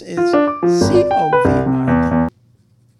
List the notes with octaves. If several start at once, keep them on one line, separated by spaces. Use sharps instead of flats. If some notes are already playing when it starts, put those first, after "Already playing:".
F4
D4
D6
F3
G#1
D5
G5
B4
C2
C3
E2
E2